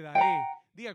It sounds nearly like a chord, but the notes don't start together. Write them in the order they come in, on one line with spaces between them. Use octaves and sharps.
G5 F#5 A#5